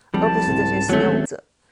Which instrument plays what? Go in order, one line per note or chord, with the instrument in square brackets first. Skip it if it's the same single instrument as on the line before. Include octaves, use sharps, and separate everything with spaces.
[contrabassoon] C2 [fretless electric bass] F3 [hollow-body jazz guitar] G3 [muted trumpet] A5
[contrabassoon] C2 [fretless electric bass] G#2 C#3
[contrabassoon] D1 [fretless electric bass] D#3 G#3 C#4 [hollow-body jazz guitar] F#3 A3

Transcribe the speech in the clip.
而不是这些使用者。